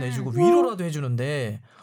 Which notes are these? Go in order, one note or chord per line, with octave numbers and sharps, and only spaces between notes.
F4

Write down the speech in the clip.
내주고 위로라도 해주는데